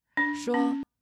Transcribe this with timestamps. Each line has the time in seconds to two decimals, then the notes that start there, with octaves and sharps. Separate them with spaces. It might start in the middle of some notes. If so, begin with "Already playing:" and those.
0.17 D4
0.54 C#4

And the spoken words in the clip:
说